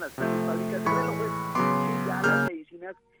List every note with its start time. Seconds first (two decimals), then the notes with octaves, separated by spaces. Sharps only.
0.18 C3 F3 A3
0.86 A2 E3 G#3 B5 C#6
1.55 C#3 F#3 B3 C6 D6
2.23 C#3 F#3 A#3 F6 G6